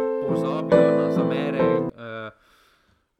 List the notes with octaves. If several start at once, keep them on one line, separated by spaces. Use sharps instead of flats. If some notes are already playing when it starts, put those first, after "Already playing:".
Already playing: C4 A4 C5
E3 A3 C4
E3 A3 C4 B4 D5
E3 A3 C4
C3 E3 B3 A4 C5